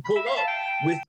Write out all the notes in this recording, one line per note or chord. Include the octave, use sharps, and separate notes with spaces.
B5
E5
F5
A5
G5